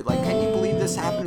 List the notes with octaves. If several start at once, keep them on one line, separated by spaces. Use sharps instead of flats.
C3 F3 B3 C4 D4
A3
A2 G#3 C4
C3 F3 B3 D4
C3 F3 G#3 B3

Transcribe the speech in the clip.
Like, can you believe this happened?